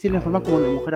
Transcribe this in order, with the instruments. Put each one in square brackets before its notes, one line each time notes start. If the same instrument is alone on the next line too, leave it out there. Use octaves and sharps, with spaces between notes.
[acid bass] A#1
[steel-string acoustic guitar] F#4 A4 B4